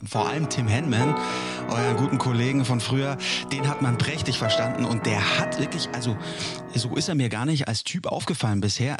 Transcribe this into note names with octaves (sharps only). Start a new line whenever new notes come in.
B1 G#4
B2
F#3
B3 A4
B1
B2
G#4
F#3 A4
B3
B1
B2
F#3
B3
F#1 A4
E2
B2
F#1 E5
F#1
E2
B2 D#5
F#1
F#1
E2
B2
F#1